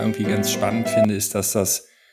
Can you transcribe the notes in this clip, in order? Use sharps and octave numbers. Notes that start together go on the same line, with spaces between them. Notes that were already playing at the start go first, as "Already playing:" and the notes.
Already playing: G4
A2 G3 B3
C5
F5
E5